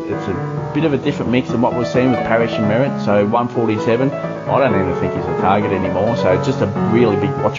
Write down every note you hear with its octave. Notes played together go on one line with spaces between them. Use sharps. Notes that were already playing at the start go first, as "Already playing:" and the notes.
Already playing: E3 B4
G#1
D3
E1
E2
F#1
E2
E2
E2 E5
D5
E2 E5
F#5
D5
A3 C#5
C#5
E2 D5
E5
C#3 D5
G#3
B2
B2
A2 G#4
A4
A1 B4
C#5
A1 D5
E5
A1 D5
C#5
C#3 D5
C#5
B4
F#3 A4
G#4
D2 A4
E5
E1 F#4
G#4
G#2 A4
G#1 B4
C#5
F#1 D5
D5
F#1 D5
B4
C#3 A4
C#3
F#2 F#4
G#4
D3 F#4
G#4
C#3 G#4
A4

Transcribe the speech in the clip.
it's a bit of a different mix than what we've seen with Parish and Merrett. So 147, I don't even think he's a target anymore. So just a really big watch